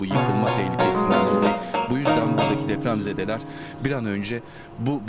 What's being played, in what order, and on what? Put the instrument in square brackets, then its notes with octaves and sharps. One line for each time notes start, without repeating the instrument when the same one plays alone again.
[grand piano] C#3
[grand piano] B2 [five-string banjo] C#4 F4 A#4 C#5 F5
[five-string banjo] C#4 F4 A#4 C#5 F5
[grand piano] F#3 [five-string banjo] C#4 F4 A#4 C#5 F5
[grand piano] G#3
[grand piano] B3 [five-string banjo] C#4 F4 A#4 C#5 F5
[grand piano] G#3
[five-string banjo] F#3 A#3 D#4 A#4 F5
F#3 A#3
[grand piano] D#3 [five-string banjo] F#3 A#3 D#4 A#4 F5
[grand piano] C#3
[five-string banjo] F#3 A#3 D#4 A#4 F5